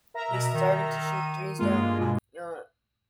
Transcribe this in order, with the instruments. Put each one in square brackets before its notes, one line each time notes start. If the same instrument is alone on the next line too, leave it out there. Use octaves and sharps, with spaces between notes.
[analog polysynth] A#4 E5 A#5
[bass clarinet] B2
D#3
[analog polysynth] D#7
[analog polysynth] G2 G#3 A#3 [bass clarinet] F4
[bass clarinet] B2